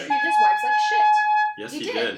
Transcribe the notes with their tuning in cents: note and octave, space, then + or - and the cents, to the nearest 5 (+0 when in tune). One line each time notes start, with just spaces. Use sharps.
G#5 +30